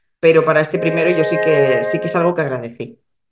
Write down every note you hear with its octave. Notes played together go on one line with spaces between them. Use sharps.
G#4 C5 D#5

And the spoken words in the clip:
pero para este primero yo sí que, sí que es algo que agradecí.